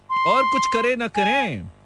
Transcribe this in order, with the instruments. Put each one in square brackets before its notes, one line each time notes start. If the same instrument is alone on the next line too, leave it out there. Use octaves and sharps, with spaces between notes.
[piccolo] C6
G#5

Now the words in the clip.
और कुछ करे ना करें